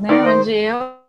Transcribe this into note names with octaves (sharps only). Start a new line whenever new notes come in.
D#3 A#4 D5
C5 D#5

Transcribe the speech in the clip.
né? Onde eu